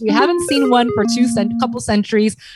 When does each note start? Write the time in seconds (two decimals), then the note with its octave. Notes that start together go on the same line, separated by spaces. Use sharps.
0.09 D4
0.20 G4
0.25 F4
0.49 C5
0.56 A#4
0.65 G#4
0.73 A#4
0.89 G#4
1.05 A#3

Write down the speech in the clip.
We haven't seen one for two cent- couple centuries.